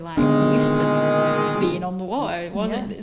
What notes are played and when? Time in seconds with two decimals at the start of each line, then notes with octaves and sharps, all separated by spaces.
0.17 A#2 D3 D#3 G#3 B3 D4